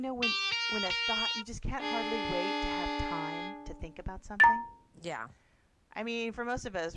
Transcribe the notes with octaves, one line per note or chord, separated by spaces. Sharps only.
G4
A#4
A#4
D4 G#4
A#5 A6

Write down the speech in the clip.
know, when when a thought you just can't hardly wait to have time to think about something? Yeah. I mean, for most of us,